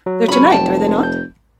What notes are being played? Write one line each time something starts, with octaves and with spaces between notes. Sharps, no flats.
F#3
C#2 C#4 B5
F1 G5 A5
G6